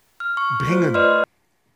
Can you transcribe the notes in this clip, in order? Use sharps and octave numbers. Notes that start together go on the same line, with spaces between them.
F6
C#6
A3 F4 C5
B4 D5 D#5 C6 F6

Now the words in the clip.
bringen